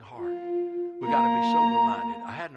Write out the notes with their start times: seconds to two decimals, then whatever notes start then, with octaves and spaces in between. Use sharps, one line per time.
0.16 F4
1.04 A#3 A#5